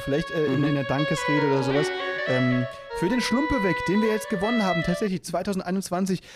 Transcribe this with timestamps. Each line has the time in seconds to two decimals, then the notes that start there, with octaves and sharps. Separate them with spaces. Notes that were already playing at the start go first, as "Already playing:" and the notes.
Already playing: C#5
0.98 C#5
1.18 B4
1.37 A#4
1.55 C#4
1.71 G4
1.75 F#4
2.01 C#5
2.18 D5
2.26 E5
2.52 C#5
2.90 A#4
3.09 B4
4.05 C#5
4.24 D5
4.43 E5
4.63 E5
4.82 D5